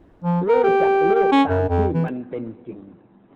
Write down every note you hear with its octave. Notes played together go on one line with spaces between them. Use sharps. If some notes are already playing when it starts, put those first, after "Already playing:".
F3
A#4
G4
G4
C#4
F#2
F2
E3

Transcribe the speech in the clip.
รู้จักลูกตามที่มันเป็นจริง